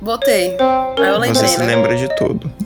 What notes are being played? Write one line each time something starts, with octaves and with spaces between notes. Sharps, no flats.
C#5
C4 C5
C#4 A#4
C4 C5
A#3 C#5
D#5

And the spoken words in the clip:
Botei. Aí eu lembrei, Você se né? lembra de tudo.